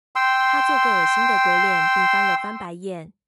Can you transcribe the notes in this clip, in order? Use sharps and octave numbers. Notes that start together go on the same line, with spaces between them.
G5 C6 E6